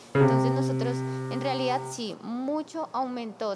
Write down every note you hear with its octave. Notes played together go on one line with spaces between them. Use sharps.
C#3
C3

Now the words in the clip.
Entonces nosotros, en realidad sí, mucho aumentó.